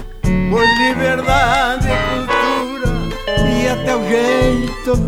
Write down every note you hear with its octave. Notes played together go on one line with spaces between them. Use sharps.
F#3
A#5
E2
F5
G2 G#3 D#5 B5
A#2 B3 C#4 B4
G#3 D5
D3
G4